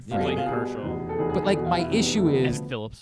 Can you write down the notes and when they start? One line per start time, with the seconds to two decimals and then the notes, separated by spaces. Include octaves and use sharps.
0.11 C2 B2 F4
0.20 A4
0.28 G#4
0.38 F4
0.46 C2 B2 G#4
0.82 F1 E2 B2
1.09 A4
1.18 F1 E2 B2 G#4
1.30 G#4
1.42 A4
1.54 F1 E2 B2 G#4
1.66 F4
1.78 E4
1.90 F1 E2 B2 C4
1.99 B3
2.16 A3
2.25 D2 D3 F3 B3